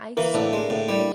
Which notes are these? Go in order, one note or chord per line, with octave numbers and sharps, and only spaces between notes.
E3 A#3
A2 D4 E4
G#3
A2
G3